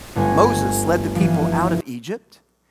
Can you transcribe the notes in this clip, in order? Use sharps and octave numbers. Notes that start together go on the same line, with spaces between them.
G1 A3 G#5
E3 F3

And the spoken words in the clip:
Moses led the people out of Egypt,